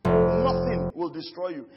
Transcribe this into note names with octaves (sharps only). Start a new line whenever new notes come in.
F1